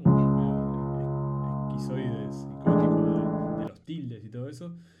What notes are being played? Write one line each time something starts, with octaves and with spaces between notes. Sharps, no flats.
C#2 C#3 G#3
A1 A2 E3 G#3 D4